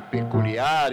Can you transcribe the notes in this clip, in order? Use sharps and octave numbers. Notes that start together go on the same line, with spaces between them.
A#2
A2